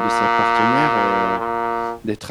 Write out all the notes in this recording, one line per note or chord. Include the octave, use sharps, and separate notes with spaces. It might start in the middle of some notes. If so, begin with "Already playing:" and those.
Already playing: A#2
A#2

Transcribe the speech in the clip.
de sa partenaire et euh, d'être